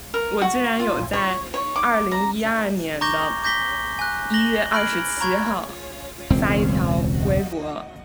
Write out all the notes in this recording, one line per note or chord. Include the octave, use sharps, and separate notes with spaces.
A#4
F#4
F4
C#5
C#5
D6
A#5
A#5 C#6 D6 G6 A#6 G7
D6 G6 A#6 B6 G7
G#5 F#6
A#6 F#7 G7
B5 F6 F#6 G#6 D7 F#7
A#5 B5 C#6 G#6
E1 C#2 C4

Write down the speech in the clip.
我居然有在二零一二年的一月二十七号发一条微博，